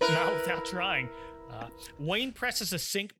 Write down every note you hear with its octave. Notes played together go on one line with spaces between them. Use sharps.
E4 A#4 B4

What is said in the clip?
not without trying. Uh, Wayne presses a sync